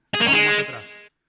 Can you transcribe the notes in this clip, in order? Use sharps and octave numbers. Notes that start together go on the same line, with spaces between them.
G#4
A#3
C#4
G#3